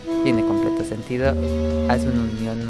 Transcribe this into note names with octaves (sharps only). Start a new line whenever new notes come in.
E4
D#2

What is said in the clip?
tiene completo sentido. Hace una unión